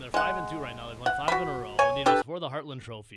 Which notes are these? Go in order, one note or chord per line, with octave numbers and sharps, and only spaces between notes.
G#3 F#5
F#5
F#4 B5
C#5 G#5
D4 G4 A4 B4